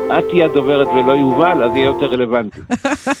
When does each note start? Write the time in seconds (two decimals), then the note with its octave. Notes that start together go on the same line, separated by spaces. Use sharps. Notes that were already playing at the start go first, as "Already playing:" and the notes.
Already playing: G3 C4 G4 A4 C5
0.39 G4 D5
0.85 F3
1.30 A3 C4 F4
1.77 A#3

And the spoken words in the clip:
את תהיה הדוברת ולא יובל, אז יהיה יותר רלוונטי.